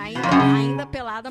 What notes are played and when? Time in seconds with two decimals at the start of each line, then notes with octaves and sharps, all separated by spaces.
0.15 B2
0.23 F2
0.32 F#2
0.40 C#3